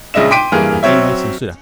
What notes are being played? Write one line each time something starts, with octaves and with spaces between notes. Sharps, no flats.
A#1 C#3 G#3 D#5 E5 E7
G5 C6 D6 B6 D7 D#7
G2 E3 A#3 G#4 F6
F#3 C4 C#5 E5